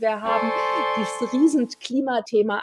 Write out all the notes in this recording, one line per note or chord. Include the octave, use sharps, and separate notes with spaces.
A4 C5 D5 G#5 C6 C#6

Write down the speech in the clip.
wir haben, dieses riesige Klimathema.